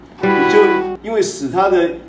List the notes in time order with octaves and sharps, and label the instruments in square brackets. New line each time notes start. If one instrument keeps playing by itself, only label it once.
[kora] G3 [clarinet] E4 [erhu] F#4 [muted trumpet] B4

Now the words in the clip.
你就因为死他的